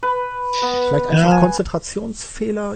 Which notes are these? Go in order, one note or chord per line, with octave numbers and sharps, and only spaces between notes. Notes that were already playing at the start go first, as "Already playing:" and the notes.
B4
B3
G#5